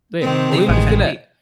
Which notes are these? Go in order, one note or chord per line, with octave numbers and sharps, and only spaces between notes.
C3 D#3 C4
A1 D#3 G#3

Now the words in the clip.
إيه وهي المشكلة.